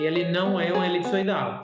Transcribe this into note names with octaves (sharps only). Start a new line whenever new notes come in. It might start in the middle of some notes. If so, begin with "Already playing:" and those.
Already playing: G#4
C#5
B3
G#4
B3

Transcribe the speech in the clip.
ele não é um elipsoidal.